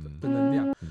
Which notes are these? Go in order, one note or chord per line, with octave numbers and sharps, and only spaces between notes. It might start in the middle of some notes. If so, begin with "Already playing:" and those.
C#4